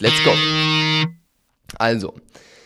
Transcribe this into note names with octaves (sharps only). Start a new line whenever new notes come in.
D#3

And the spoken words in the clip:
Let's go. Also,